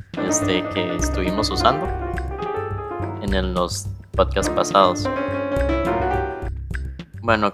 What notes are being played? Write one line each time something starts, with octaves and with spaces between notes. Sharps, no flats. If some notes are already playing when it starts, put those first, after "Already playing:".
A2 E3 A3 D4
D#4
D4
D#4
D4
D#4
D4
D#4
D4
D#4
D4
F#4
A2 F3 A#3 F4
G4
F#4
F4
F#4
G4
G#4
G4
A4
G#4
F4
D#3 F#3 A#3 E4
D4
D3 F3 A3 D#4
D4
C4
C#4
C#4
C#4
E4
A2 F#3 A#3 F4
F#4
G4